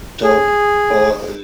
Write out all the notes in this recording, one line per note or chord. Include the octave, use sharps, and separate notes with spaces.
G#4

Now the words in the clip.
to po y,